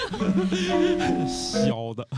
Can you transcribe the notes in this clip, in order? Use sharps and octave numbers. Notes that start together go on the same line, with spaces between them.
F#3 G3
D#4 F4 D5 F5
C4 F#5
G#3 A#4 B4 E5